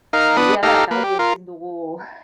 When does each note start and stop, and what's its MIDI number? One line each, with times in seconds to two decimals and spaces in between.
0.13 0.37 63
0.13 0.37 70
0.13 0.37 77
0.37 0.55 59
0.37 0.55 62
0.37 0.55 71
0.37 0.55 87
0.63 0.85 63
0.63 0.85 67
0.63 0.85 69
0.63 0.85 77
0.63 0.85 82
0.91 1.03 58
0.91 1.03 71
1.04 1.18 67
1.19 1.33 65
1.19 1.33 70